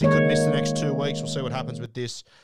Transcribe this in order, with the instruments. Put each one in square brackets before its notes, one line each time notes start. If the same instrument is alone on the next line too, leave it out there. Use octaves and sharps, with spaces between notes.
[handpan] D#3 G#3 A#3 C#5